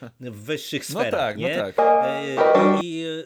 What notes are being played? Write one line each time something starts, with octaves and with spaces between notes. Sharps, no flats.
A#3 D#5 G#5
F#4 G4 A#4 B4 D#5
G3 D4 F#4 D5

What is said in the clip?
w wyższych No sferach. tak, no nie? tak. Y, I, i,